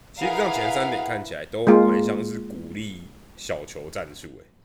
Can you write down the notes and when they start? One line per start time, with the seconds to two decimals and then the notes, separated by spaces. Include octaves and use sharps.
0.20 E4 G#4 A#4 B4 F5 F#5
1.67 G#3 A#3 F4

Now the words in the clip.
其实这样前三点看起来都蛮像是鼓励小球战术，诶，